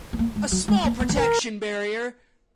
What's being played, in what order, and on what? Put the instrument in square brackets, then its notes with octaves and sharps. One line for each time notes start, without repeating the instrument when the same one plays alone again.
[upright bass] B3
A#3
G#3
F#3
G#3
A#3
B3
F3
[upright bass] D#3 [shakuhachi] A#4 C5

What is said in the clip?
a small protection barrier